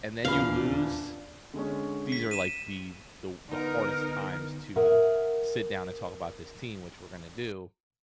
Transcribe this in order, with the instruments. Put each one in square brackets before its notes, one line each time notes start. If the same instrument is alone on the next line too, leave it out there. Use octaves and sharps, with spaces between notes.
[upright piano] D#1 E2 B5 [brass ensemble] D4 [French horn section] F4 [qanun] F5
[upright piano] D3 G#3 C#4
[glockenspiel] B6
D#7 E7
[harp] D3 B3 [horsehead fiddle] D#4 A#4
[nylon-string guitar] G#4 A#4 E5 F#5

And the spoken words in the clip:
and then you lose these are like the the the hardest times to sit down and talk about this team which we're going to do